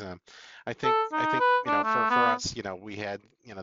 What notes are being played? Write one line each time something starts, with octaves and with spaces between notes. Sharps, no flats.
A4
D#4
B4
D4
A3
B3